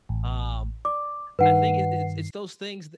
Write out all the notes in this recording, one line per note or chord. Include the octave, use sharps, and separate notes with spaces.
A1
D5 D6
G2 D#3 B4 F#5 C7